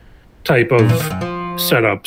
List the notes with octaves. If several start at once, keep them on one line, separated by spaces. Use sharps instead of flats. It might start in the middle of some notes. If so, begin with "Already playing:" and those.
A#2
E3
D#3
F#2
F3